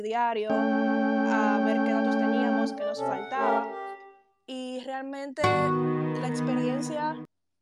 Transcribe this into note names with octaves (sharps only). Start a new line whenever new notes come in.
A3 C#4 G5
D5
C3 C#4 A4
F#5
A3 C#4 G4 A#4
G4
D#3 B3 F#4